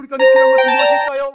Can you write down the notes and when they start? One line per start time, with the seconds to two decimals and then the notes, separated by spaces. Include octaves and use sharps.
0.19 C5 A#5
0.36 A#5
0.58 G5
0.68 A5
0.79 D5 A#5